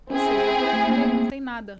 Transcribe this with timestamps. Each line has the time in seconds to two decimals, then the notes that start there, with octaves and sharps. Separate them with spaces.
0.10 C4 C#4 E4 G#4
0.73 A3
0.85 A#3
0.98 B3
1.11 C4